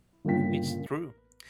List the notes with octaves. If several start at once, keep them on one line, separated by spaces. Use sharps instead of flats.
G1 A#2 C#3 G5 B6